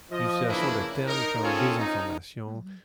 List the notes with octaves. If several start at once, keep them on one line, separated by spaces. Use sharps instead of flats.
F3 D#5
C#3 E3 A#3 D4 E4
D#4 A#4
C4 C#4 F4 G#4 A4 C#5
D#4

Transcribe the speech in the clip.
l'utilisation de termes comme désinformation,